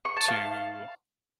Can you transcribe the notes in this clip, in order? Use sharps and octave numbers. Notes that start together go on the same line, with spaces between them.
C#6
A5
F5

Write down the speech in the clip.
to